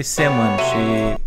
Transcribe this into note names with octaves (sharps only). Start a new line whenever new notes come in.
B3 G4 A4 C#5
C3 F#3 F#4 E5 D#7